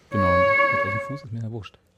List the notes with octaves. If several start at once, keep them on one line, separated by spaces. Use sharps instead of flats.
C#5